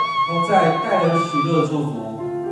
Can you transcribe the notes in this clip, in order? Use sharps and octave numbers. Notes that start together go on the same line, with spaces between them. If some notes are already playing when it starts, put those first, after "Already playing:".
Already playing: C#6
D6